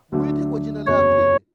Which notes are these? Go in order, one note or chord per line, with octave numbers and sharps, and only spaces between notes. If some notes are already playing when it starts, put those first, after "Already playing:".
D2 D3 F#3 A3 D4
F#1 E2 C#3 F#3 C#5